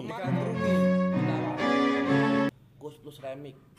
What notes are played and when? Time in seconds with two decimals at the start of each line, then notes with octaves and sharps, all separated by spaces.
0.24 C3 F3
0.55 F#2 C#5
1.13 B2 D3 C4 D#4
1.56 B3 C#4 G#4 B4 D5
2.05 C#3 A3 C#4 F#4 A4 C#5